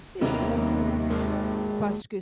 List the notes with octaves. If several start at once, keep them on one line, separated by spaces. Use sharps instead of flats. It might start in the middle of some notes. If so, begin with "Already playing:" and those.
D#2 C3 D#3 B3 C#4 A#4
G#2 G#3 A#4